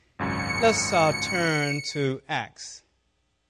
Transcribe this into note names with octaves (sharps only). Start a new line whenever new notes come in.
G#1 C#2 F#2 C#7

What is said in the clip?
Let's uh, turn to Acts.